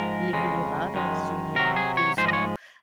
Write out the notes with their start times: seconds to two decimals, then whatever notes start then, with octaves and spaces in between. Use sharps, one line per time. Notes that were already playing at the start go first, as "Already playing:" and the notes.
Already playing: G#2 F3 G#3 A#4
0.33 F2 C#3 G#3
0.94 F#2 D#3 G#3
1.55 C3 F#3 A#4
1.76 G#4
1.97 C#5
2.17 G#2 F3 G#3 C5
2.28 D#5
2.33 C#5